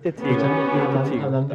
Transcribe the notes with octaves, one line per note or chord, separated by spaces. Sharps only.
B3 C#4 G4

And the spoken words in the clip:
testigos. ¿eh? Y hay testigos. hablando,